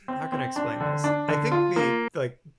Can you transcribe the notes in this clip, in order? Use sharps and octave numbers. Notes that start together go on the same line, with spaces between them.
C4
C4
D4
D3
D4
D3
F4
A#3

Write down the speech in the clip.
How can I explain this? I think the like